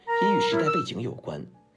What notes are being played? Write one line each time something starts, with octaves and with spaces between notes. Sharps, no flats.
A#4 A#5
F#3 G3 E4
E6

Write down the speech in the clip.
也与时代背景有关。